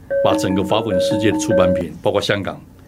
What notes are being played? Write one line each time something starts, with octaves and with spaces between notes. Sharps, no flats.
C#5
D#4
D#4
A#4
C#5
D#4
D#4
C#5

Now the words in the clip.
把整个法本世界的出版品，包括香港，